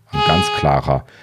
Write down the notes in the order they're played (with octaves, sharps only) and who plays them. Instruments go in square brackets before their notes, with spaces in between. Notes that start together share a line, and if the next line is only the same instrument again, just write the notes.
[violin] G#4